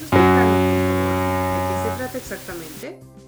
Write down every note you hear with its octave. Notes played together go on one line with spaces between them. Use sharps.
F#2 F#3